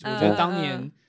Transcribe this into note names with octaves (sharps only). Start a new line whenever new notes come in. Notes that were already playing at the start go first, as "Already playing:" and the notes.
G#2